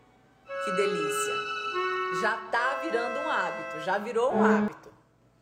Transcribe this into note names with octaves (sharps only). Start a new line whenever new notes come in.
C#5 E6 F#6
G#4
F#4
C5 E5
G#3 A3 C#4